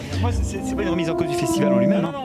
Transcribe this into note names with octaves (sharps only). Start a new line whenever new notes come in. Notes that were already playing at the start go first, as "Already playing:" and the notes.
F#2
C2
C4
E4
F4
E4
G3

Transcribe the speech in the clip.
Moi, c'est- pas une remise en cause du festival en lui-même. Non, non, hein.